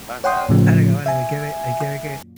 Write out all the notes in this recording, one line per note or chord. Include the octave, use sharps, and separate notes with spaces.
C#5 F#5 G5 C6 D#6
A2 C#3 F3
E5 G#5